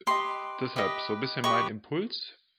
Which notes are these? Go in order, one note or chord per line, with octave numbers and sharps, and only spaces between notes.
G4 B4 D#5 C6
G4 B4 D#5
G4 B4 D#5 C#6